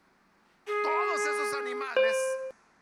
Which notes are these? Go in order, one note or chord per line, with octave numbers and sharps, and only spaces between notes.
G#4
C5